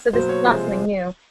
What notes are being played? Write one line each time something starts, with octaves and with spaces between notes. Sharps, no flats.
B2 F#3 A#3 C5
C#5
C3 F3 G#3 C5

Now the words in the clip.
So this is not something new,